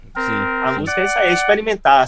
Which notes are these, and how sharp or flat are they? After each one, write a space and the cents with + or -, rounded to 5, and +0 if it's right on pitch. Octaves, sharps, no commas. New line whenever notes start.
C4 -15 A#4 +5
D5 +0 F#5 +20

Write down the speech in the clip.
Sim. A sim. música é isso aí, é experimentar.